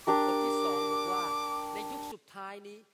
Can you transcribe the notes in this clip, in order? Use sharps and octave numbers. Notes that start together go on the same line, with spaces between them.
D4 G4 A#4 D6